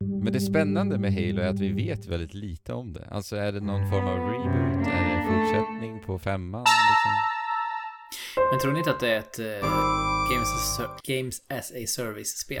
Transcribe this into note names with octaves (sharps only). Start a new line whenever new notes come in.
G#2 G3
G2
B3
F#2 C3
A#3 D4
A3 A4
A5 A#5 E6
C5
G#1 D#3 G3 C4 C6 D6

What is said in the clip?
Men det spännande med Halo är att vi vet väldigt lite om det. Alltså är det någon form av reboot? Är det fortsättning på femman liksom? Men tror ni inte att det är ett eh, Games, as a, Games as a Service-spel?